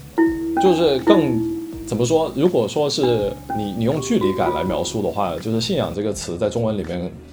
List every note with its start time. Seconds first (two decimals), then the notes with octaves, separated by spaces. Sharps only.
0.18 E4
0.57 C#4
0.66 D4
1.07 E4
1.14 D#4
3.03 D4
3.50 C#4
3.97 G4
4.21 F#4
4.45 F4
4.69 D#4